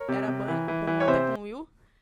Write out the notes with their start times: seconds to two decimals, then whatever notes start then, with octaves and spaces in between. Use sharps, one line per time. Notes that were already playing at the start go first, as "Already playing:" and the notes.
Already playing: A#4 C#5
0.08 C3
0.28 C3
0.48 E3
0.68 E3
0.87 E3
1.00 C#5
1.08 C3 C5 E5